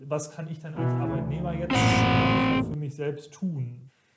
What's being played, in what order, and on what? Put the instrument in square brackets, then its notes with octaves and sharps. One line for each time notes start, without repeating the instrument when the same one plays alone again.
[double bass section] B2 E3
D2
[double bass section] A1 F#2 A#2 [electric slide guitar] C4 C5 F#5